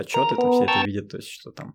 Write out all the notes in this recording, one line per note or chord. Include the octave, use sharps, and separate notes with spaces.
A#4 A#5
B3
G5 A5 A#5 C#6 E6